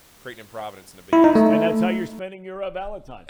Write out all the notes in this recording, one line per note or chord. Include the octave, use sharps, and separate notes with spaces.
E4
D#4
A3